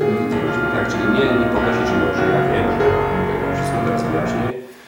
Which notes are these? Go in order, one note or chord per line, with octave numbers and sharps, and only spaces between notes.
A#2 G#4
B1
F4
A#2
B1 F4
D#4
A#2
F4
B1
F#4
F#2 F4
C#3 F#4
F#1
F#1 G#4
F#2
C#3
A#2
A#1
A#2